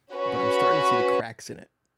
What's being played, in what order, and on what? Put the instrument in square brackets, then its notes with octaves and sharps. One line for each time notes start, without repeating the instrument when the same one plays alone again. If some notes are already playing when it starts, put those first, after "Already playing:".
[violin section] C#4 F#4 B4